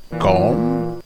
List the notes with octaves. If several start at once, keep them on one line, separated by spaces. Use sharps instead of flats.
A#2 E3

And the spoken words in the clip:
gone,